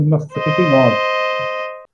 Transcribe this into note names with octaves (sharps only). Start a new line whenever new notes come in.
C5 D#5